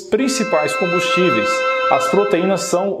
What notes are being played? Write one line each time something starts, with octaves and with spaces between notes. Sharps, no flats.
C5 E6